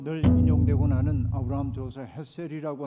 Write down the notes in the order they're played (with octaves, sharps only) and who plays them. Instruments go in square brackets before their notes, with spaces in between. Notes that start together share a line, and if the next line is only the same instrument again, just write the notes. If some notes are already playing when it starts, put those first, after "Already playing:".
[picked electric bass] A1 F2 B3